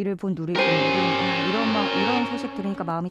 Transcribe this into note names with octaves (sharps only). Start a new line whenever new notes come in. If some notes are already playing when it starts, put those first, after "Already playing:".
C4 C#4 G4 A#4 C5 G#5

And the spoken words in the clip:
이를 본 누리꾼들은 아 이런 막 이런 소식 들으니까 마음이